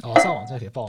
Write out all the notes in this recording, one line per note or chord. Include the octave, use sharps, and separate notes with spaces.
F#5